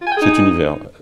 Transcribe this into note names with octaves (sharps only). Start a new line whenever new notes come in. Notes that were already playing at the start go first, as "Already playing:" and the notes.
F4
G#5
G5
G#4
D#4